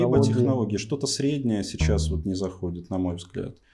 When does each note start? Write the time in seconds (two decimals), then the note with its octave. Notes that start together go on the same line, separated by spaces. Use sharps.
0.16 A2
1.81 D#2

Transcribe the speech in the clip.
Либо технологии. Что-то среднее сейчас вот не заходит, на мой взгляд.